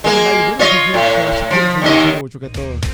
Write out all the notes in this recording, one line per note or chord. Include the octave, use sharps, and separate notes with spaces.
G#3 A#3
F4 C#5 D#5
A2
F3
D#2 D#3 D#5